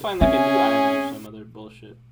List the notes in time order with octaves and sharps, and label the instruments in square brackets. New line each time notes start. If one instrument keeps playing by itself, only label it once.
[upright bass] C4 [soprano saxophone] C#4 [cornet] G#4 [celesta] E5